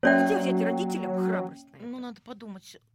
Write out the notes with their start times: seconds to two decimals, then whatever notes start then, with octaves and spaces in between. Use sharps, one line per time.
0.03 F#3 A#3 C#4 C#5 D5 E5 G5